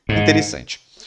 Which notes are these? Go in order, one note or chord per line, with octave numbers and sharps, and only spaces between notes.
G#2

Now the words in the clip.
interessante.